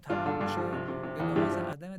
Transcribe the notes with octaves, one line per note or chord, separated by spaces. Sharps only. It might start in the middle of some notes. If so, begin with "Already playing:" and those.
G2 D4 F4
D3
G2
F3
C3
C3
C3
E2
G2 E4 G4
F3